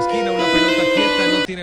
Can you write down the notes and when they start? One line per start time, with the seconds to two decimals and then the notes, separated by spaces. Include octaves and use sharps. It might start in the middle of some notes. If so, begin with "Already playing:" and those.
Already playing: F4 B4
0.09 A#4
0.39 E4 B4
0.52 D#4
0.68 C5
0.96 D4 B4
1.27 D#4